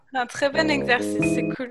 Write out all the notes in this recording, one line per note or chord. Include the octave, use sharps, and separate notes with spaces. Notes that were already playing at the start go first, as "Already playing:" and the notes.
C#2
G#2
E3 D#7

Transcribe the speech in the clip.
Un très bon exercice, c'est cool.